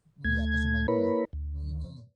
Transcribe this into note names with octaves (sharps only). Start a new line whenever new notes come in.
D2 A3 G#6
A#3 E4 A#4 B4 C#5 B5
D2